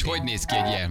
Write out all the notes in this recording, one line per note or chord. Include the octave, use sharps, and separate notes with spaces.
E3
G#3 C4 D#4 F#4